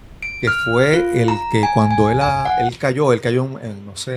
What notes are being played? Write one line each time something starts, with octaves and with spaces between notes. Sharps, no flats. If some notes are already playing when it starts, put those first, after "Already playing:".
D7
F6
F4
A#5
G#5
G#5
G#5
F#5